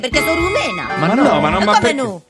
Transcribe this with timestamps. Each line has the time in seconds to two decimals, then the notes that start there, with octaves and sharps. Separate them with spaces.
0.14 E4 G#4 A4 C#6 D#6 C7
0.89 F#3 A4 D5 G5 E6
1.20 G#3 C#5 D#5 E5 A#5 F#6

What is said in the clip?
Perché sono rumena. Ma, Ma no, no, ma no, Ma come perché? no?